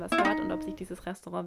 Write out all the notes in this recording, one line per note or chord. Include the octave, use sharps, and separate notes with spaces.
E4
F4
D#4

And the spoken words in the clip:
was hört und ob sich dieses Restaurant